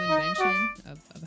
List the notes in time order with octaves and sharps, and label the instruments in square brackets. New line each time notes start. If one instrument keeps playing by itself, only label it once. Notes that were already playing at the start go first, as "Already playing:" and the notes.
Already playing: [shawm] D#5
[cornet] D#4
[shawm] D#5
[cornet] F#4 [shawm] D5